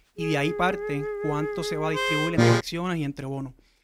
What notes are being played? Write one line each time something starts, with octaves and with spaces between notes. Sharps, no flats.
G#4
C5
A#2 F3 G3 G#3